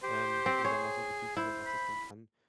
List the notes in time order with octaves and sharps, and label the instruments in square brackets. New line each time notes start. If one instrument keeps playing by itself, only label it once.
[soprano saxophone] G4 [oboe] C5
[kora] C4
[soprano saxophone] G#4 [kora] C#5
[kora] E4 [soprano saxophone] C5
[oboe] B5